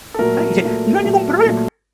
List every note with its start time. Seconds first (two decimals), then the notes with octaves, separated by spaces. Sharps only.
0.14 A4
0.19 A#2 F#3 A3 A#4
0.62 A#2 F#3 A3
1.04 A#2 F#3 A3
1.46 A#2 F#3 A3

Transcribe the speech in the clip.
Y dice, no hay ningún problema.